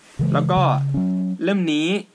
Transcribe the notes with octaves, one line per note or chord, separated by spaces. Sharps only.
C#3 E3 G#3
C#3
F#3 C#4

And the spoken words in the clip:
แล้วก็เล่มนี้